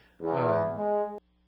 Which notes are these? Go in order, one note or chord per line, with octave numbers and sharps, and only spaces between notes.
E2
G#3